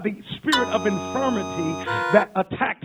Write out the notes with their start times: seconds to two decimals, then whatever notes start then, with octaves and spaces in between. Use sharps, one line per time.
0.52 F#2 B5 D#6 F#6 A6
1.86 F4 A#4 B4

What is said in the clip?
the spirit of infirmity that attacked